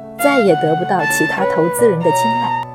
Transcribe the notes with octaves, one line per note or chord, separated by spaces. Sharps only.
F5
F#5
A5
B4
A#5